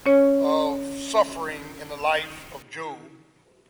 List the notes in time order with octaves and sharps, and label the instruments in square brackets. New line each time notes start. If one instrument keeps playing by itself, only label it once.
[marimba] C#4 C#5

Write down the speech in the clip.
of suffering in the life of Job.